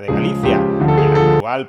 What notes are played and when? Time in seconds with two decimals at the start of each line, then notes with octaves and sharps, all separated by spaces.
0.08 C#2 C#3 F3 G#3 G#4
0.43 C#2 C#3 F3 G#3 G4
0.80 D2 D3 F3
0.88 A4
0.97 G#4
1.15 D3 F3 A4